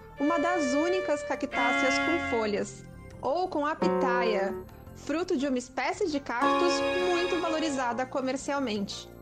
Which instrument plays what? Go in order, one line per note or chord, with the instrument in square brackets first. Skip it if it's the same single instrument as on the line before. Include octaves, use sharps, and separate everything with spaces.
[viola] D5
C#4 F5
[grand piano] F#3 [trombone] C5
[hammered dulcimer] C#4 F4 [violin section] A#4 C#5 D#6